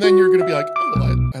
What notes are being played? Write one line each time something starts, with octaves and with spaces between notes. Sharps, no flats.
F#4
E5
D6
B1